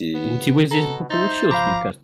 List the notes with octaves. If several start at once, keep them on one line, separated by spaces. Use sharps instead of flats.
B3
B2 A4 A#5
D#4 C5 E5 C6 A6
G#1 F3 F5 A#5 B5 D6